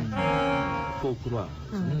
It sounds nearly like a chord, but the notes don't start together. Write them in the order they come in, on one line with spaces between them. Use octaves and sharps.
C4 C#4 A#3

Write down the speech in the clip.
えーフォークロアうん、うん。